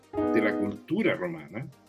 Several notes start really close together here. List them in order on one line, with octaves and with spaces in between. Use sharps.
G#4 D#4 B3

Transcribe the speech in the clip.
de la cultura romana,